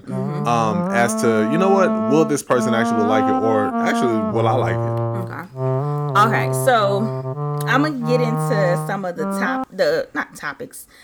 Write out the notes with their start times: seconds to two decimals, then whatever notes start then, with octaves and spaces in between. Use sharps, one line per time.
0.08 C3
0.28 D3
0.48 D#3
0.68 F3
0.88 G3
1.09 A3
2.50 A3
2.80 A#3
3.10 C4
3.41 C4
3.71 A#3
3.91 A#3
4.11 A3
4.32 A#2
5.52 C3
5.83 D3
6.12 C3
6.73 C3
7.22 C3
7.34 D3
7.94 D#3
9.16 G3
9.47 C4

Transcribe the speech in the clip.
Mm-hmm. um, as to, you know what, will this person actually like it, or actually will I like it? Okay. Okay, so I'm gonna get into some of the top the not topics,